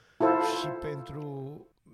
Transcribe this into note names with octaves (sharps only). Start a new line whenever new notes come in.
E4 F4 A4 C5